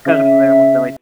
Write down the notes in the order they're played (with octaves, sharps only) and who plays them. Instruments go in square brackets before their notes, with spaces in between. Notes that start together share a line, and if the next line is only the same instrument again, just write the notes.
[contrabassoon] C#3 [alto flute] E5